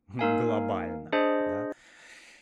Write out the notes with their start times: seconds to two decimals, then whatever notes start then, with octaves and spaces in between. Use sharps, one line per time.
0.19 A#3 D#4 A#4 F5 G#5
1.12 D4 G#4 C5 D#5